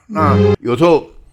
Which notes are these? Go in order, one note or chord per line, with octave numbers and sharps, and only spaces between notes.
G2 G3 G#4 C5